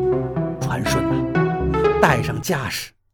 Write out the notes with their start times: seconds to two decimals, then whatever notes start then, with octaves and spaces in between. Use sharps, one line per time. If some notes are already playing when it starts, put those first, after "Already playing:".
Already playing: C2 F#4
0.12 C3
0.36 E3
0.61 C3
0.86 C#2 E4
1.10 C3
1.35 E3 F#4
1.60 C#2
1.74 A4
1.84 D#2 G#4
2.09 D#2